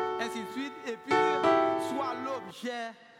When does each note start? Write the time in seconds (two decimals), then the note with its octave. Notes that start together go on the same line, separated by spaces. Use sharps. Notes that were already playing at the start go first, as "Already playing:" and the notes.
Already playing: F#4 A4
1.11 F#4 A4
1.43 E4 G4